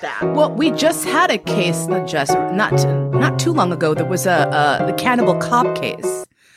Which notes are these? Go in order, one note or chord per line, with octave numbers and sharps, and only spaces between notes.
E3 C#4 F#4 A#4 D#5
D#3 C#4 F#4 A#4 D#5
C#4 F#4 A#4 D#5
E3 C#4 F#4 A#4 D#5
F#4 A4 C#5 F#5
D#3 F#4 A4 C#5 F#5
C#3 F#4 A4 C#5 F#5
C3 F#4 A4 C#5 F#5
D4 G4 C5 F5
C3 D4 G4 C5 F5
C#3 D4 G4 C5 F5
D#3 D4 G4 C5 F5
E3 F#4 A4 C5 D#5
F#4 A4 C5 D#5
F#4 A4 C5 D#5